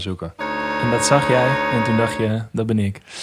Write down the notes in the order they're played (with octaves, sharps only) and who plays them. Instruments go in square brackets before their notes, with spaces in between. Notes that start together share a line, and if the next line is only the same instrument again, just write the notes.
[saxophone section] D2 D#4 C#5